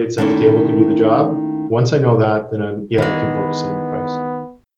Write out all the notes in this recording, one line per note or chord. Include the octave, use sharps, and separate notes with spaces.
D#3 A3 A#3 C#4 E4
D#3 E3 G#3 B3